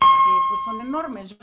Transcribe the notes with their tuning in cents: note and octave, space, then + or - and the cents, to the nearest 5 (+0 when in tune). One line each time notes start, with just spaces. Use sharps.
C6 +45